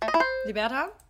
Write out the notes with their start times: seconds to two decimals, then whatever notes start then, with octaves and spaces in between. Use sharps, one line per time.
0.02 A3
0.08 D#5
0.14 E4
0.20 C5